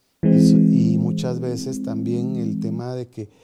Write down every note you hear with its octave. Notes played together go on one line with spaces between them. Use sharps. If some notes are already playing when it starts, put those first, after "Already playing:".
E3 G#3 C4